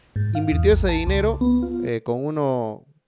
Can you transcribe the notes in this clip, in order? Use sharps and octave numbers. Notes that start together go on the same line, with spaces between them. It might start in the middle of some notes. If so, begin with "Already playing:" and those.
G#2
F5
E2
A1
A5
C#2
B3
F4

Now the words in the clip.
Invirtió ese dinero eh, con uno